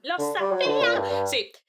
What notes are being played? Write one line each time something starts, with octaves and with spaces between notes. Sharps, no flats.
D3
G3
F#3
D3
A#2
G2
G2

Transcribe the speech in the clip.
Lo sabía. Sí,